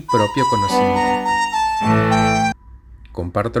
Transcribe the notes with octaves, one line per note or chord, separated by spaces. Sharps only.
B5
A#5
B5
G3 B3 D4
A#5
A#5
A5
A2 E3 A3
G5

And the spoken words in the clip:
propio conocimiento. Comparto